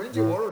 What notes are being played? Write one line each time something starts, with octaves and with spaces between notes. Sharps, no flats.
A2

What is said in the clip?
Andy Warhol